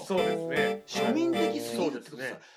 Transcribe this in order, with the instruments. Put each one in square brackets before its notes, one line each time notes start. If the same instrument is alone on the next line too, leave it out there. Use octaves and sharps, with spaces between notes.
[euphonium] E3 [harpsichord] G3 A#3 D4 A4
[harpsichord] G3 A#3 D4 A4
[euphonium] C3 [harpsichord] G3 A#3 D4 A4
[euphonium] A#2 [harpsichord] G3 A#3 D4 A4